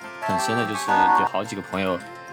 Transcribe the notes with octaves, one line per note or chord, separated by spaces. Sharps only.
C#5 E5 A5
G4 G5 E6
G#5 C#6
B3 D4 D#4 B4
D#4 F#4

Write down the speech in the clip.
很深的就是有好几个朋友，